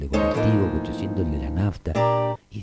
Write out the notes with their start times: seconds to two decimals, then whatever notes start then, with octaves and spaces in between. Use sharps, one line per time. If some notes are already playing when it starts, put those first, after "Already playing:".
0.13 D#2 G#3 D#4 C5 C#5
0.34 A2 E3 F3 A#3 B3 D#4
1.95 A#2 D4 G4 D5 A#5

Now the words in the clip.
de colectivo, que 800 el de la nafta, y